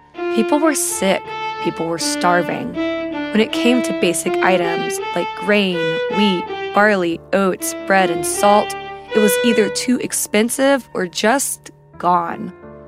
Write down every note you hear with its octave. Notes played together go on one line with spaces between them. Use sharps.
F4
A4
A4
D4
E4
D4
E4
F4
G4
A4
B4
A4
G4
E4
F4
G4
B4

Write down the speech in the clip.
People were sick, people were starving. When it came to basic items like grain, wheat, barley, oats, bread, and salt, it was either too expensive or just gone.